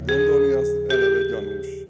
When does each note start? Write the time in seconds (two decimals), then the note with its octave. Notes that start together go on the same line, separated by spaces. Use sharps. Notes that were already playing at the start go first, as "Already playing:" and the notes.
Already playing: D#2 C#3 F3
0.09 G#4
0.90 G4